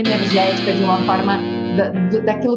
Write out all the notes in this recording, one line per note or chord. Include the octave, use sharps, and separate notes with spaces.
C3 G3 C4 E4
A#2
A2
A#2
G2 F3 A#3 D4
F2 C3 G3 A#3 D4